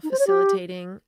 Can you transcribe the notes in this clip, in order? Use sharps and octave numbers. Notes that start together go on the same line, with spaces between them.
D#4
C5
C#5
G4